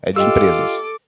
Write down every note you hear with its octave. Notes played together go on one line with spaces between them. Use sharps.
F4 G4 A4 D#5 G5 D6 E6